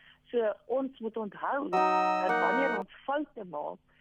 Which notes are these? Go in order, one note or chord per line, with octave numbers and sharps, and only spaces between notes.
F#3 D#4 D#5 E6
A#3 D#4 F#5